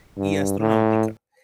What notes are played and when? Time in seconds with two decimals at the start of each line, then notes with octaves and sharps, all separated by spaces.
0.17 G2
0.59 A2